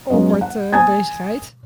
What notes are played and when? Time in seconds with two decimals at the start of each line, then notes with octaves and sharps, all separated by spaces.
0.10 F#3 G#3 B3 C#4 D#5
0.41 F#5
0.73 G#5 D#6 G#6 A6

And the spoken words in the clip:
awkward eh, bezigheid.